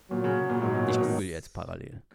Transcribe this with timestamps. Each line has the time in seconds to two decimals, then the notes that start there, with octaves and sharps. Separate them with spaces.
0.11 A#2 F#3
0.24 C#3
0.50 A#2
0.62 G#2 F#3
0.75 A#2
0.88 B2
1.01 D#3